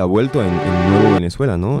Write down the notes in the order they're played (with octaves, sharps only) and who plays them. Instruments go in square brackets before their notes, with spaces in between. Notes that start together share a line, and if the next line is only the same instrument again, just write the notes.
[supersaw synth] D3 D4 F#4 G4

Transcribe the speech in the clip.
ha vuelto en, nuevo Venezuela, ¿no?